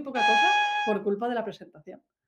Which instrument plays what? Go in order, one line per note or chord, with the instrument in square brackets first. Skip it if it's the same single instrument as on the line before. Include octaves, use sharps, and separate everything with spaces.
[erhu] G#5